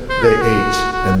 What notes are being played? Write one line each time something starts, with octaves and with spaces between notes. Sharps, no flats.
C5
G#4
F#4
F#4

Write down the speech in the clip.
they ate, and